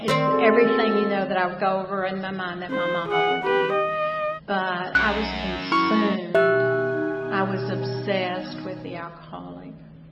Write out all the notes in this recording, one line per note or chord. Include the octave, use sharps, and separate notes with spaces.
D#3 C4 C5 D5
F#4 G#4 A4
C5
G#4 F#5
G4 B4
D#5
B1 F#2 F#6
E4 C#6 F6
B2 D#4 G4 E5 G#5 F#6